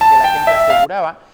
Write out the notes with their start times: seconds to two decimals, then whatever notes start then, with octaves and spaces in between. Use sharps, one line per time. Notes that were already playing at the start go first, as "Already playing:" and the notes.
0.01 A5
0.24 G5
0.47 E5
0.70 F5